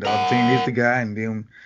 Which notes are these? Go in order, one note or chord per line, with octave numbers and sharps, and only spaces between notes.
A#4 F#5